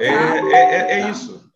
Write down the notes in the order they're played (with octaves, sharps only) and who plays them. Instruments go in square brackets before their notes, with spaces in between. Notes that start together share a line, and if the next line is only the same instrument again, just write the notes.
[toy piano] D#4
E4
D#4
G4
F#5